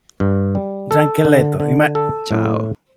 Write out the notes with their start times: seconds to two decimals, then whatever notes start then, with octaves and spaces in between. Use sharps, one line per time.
0.20 G2
0.55 G3
0.91 A4
1.25 D3
1.60 D3
1.95 A4
2.31 A2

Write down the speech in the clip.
Más- Chao.